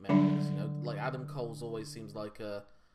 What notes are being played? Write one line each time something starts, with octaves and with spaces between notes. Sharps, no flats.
D3 F#3 G3 D4